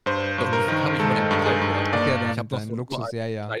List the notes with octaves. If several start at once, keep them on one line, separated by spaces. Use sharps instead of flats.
G2 C5
G2
A#4
D#3
G#3 A4
G2
G#4
G2
A#3 D5